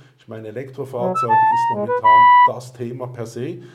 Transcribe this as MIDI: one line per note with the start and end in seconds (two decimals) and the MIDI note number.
1.00 1.12 54
1.15 1.24 88
1.29 1.51 81
1.51 1.72 82
1.74 1.84 56
1.88 1.98 71
2.05 2.46 83